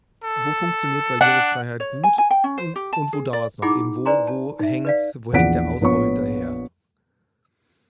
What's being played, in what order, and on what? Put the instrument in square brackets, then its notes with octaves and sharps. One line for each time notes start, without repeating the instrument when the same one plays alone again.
[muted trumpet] A4
[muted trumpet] D4 [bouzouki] F#5
[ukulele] C#5
G#5
G#5
G5
C#4
C5
G4
A5
G#4
D5
[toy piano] D#4 E4 G#4 F#5 B5 D6
B4 C5 D5 G#5 A#5 C6
A5
D#4 E5
B4 D5 F5
[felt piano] A#1 E2 D5 F#5 B6 D7
A#1 B3 C#5 C#6